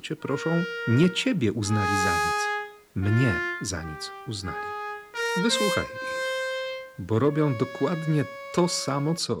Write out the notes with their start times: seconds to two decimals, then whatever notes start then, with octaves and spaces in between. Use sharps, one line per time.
0.21 A#4
1.63 G#4
3.03 F4
3.74 G4
4.45 G#4
5.15 A#4
5.50 C5
5.85 C5
7.25 C#5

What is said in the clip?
cię proszą. Nie ciebie uznali za nic, mnie za nic uznali. Wysłuchaj ich, bo robią dokładnie to samo, co